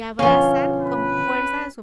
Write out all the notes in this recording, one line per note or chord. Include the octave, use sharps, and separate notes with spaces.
B2 D3 F3 C#4 F4 F5
B4